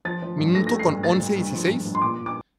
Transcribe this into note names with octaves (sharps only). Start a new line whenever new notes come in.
F3 A6
F3
G2
A3 A#6
A#6
A3
C7
G2
G2 A6
G2
G2
F3
G2
G2
C6
A#2 D6
A#2
D6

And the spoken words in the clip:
Minuto con 11 y 16.